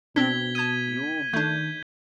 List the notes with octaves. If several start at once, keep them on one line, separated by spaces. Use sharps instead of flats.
B2 C4 D4 G#6 B6 G7
A5 D#6 G#6 D#7
D#3 A3 D4 G6